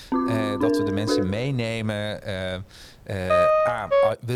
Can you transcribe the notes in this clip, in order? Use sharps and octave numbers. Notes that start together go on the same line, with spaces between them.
C4 F4 D6
D4 A#4
D4 F#4 A4 B4
D#5
C#5